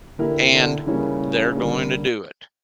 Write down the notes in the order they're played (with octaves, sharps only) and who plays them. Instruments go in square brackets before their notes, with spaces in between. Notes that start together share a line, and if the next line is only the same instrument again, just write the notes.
[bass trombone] D3 [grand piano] E3 A#3 E4 G4 A#4
[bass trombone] D3
[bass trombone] C#3 [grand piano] E3 G3 A#3 C#4
[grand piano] D3 G3 A#3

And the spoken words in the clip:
and they're going to do it